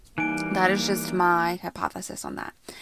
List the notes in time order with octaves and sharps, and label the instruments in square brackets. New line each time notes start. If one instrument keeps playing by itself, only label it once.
[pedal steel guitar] E3 G3 [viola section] A#3 [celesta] D#4 G#5 [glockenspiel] F#6 D7